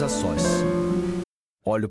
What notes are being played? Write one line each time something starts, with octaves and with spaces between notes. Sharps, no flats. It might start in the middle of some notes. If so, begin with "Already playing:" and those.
Already playing: A3 B4
D4
F3 C#5
C5
C#5
F3
F#3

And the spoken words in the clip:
a sós. Olho